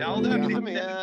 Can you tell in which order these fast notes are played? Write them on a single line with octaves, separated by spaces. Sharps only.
A4 A#3 G#3 B3 F4